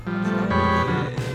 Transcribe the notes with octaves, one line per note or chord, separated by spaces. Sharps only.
F3 G3
F3 G3 A3
F2 G#3 G4 C#5 B5
D3 F3 F#3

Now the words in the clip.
Probably,